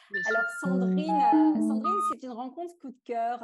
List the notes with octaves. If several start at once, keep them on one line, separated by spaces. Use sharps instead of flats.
A6
F6
F#3
G#5
D#4
A3
D#6